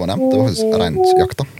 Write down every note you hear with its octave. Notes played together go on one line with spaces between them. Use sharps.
C4
A3
F#4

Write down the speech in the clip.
var nevnt, det var faktisk reinsjakta.